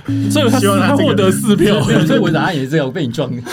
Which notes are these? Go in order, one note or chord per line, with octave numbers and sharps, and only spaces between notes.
A2 C#4
G#3
A2
G#3
G#3
A2
G#3
G#3
C#3
C#3
E3
C#3
C#3 D#4
A3
C#3